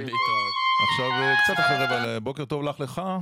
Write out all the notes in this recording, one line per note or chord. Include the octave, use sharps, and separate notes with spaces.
C6
C#6
C6
A#5
F#5
G#5
F5
F5
F#5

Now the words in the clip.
להתראות. עכשיו קצת אחרי רבע, בוקר טוב לך לך,